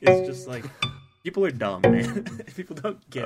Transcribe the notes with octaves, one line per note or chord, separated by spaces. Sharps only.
F#3
D6
A#1